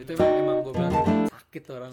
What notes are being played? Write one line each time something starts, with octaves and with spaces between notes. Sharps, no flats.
D#4 F#4 D5 D#5 G5
B2 F3
D#2 C#3 A5
F3 G3 A3 D4 E4